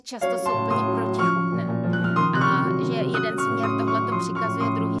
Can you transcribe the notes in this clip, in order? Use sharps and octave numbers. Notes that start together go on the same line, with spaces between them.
F#3 C#5 F5
F#3
A5 C6
A2
A2 C6 D#6
F#3
F#3
F3 C#6 F6
F3
A#2
A#2
F3
F#6
F3 F6
D#3 C6 D#6
C3 F#6
C#6 F6
C3
F#3
D#3
C3
F#3 D#6 F#6
F#3
C#6 F6
A2
A2 C6 D#6
F#3
C#6 F6
F#3
F3 C6 D#6
F3
C#6 F6
A2
A2 C6 D#6
F3